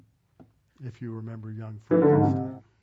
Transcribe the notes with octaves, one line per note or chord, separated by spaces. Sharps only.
E3
D3
G#2
C3